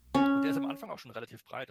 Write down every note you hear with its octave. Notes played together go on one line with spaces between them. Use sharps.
C#4